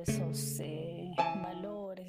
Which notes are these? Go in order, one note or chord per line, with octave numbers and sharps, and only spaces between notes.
C#3 A3
E3 G#5 A5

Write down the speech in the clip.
esos eh, valores,